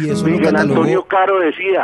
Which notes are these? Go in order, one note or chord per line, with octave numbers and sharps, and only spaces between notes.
F#2 E3 G#3
G#3
G#3
G#3 B3